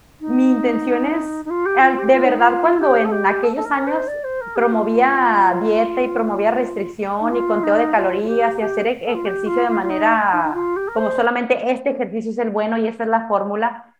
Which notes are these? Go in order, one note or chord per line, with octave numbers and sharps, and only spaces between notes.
D#4
D#4
F4
G4
F4
G4
F4
D#4
F4
G4
A4
G4
A4
A4
A#4
C5
D5
C5
A#4
G4
F4
D#4
F4
D#4
F4
F4
G4
G4
A4
F4
G4
F4
F4
F4
D#4
D#4
D#4
F4
G4
A#4
C5